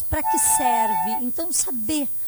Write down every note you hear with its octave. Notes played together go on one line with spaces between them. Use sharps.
F#5 A5